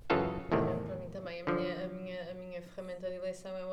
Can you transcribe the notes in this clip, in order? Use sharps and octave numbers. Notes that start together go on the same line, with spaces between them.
F#2 C#3 E3 F4 A4 F5
E2 A2 C3 D#3
D3 F3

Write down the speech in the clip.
É, para mim também, a minha, a, minha, a minha ferramenta de eleição é o